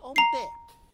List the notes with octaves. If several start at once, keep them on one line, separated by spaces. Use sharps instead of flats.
A#5 C7